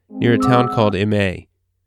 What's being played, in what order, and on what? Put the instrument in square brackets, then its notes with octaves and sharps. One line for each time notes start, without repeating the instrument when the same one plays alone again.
[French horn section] G#3 C4
[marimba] F#5 D6 E6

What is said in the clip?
near a town called Immae.